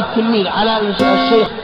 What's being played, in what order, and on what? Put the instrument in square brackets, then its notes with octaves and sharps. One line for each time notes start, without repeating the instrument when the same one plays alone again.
[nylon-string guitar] C4 [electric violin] F5 C#6